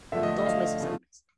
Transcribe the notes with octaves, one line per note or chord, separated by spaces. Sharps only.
D3 F3 A3 E5
D#5
F5
C#3 F3 A3